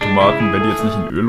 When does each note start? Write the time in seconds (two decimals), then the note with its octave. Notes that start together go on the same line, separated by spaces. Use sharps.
0.01 G#3 D4
0.20 C#3 E4
0.40 E4 G#4
0.60 A4
0.79 A3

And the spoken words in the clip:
Tomaten, wenn die jetzt nicht in Öl